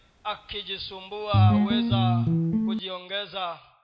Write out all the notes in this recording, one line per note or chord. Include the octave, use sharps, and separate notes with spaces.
G#2
G#3
A#3
A#2
E3
A3